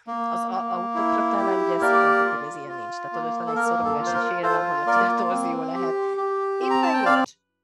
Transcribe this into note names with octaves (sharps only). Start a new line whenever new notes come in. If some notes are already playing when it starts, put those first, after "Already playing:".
A#3
A#3
E4
G4
A#3 A#4 D5
F4
F4
A#3
A4
A#3 A#4
A4
F4
C5
A#4
F4 A4 C5
A#3 A#4 D5
C4
G4
G4
C4
A#5
A5
G5
C4 D5 F5